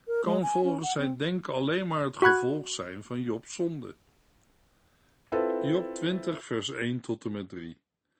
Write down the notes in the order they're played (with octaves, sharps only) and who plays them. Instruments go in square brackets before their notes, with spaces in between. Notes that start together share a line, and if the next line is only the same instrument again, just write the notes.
[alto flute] A#4
G#3
G#5
C#4
F#5
C4
[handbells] F#4 F#5 B5 F#6 G#6
[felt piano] C4 E4 F4 A4 B4